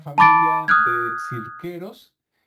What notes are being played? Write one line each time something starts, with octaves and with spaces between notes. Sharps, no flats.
A5 B5 D6 A6 D7
D#6 F6 F#6 G#6